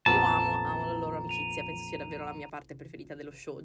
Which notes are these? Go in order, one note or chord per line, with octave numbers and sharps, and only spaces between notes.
A#1 F2 B3 A5 A#5
D#7 F7